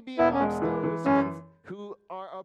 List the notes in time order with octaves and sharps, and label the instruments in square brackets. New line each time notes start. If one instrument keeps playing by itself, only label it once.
[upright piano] E1 [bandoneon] B3 E4
[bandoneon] C#4
[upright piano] G#3
E3
E3
[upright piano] F#2 [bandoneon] C#4